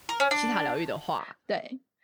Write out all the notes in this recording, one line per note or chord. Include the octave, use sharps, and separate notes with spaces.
A#4
C#4
D4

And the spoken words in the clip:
西塔疗愈的话， 对。